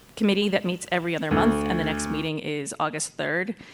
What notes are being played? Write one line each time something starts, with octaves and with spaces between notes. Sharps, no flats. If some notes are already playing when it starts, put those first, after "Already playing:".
D2